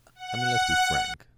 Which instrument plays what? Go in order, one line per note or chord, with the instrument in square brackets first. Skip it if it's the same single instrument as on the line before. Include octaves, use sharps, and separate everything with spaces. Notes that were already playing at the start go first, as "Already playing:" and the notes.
[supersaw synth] F#5